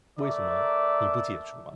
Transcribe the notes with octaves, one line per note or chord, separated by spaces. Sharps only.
A3 A#4 D5 E5